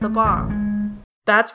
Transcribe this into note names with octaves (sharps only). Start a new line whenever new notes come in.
A3
D1 A1
G#3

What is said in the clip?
the bombs. Bats